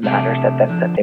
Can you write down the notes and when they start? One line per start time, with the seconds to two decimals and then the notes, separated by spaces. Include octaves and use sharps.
0.03 C3 A3 D4
0.69 D3 F3 D4